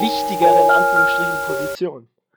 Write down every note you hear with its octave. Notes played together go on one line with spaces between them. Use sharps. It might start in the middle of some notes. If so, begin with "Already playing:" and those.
Already playing: D#4 A#4 C#5 G5 G#5
F4 A#4 C#5 G#5
F6
F6
G4 C#5